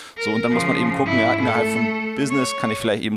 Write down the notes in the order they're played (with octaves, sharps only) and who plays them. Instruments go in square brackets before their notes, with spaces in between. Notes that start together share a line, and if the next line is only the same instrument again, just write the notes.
[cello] A#4
C#3 F3
G#2 E4
A3 A4
C#5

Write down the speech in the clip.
So, und dann muss man eben gucken, ja, innerhalb von Business kann ich vielleicht eben